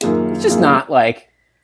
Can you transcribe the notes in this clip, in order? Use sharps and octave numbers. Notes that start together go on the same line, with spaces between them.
F#2 D#3 A#3 F4 G#4
F#2 D#3 A#3 F4 G#4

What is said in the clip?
It's just not like,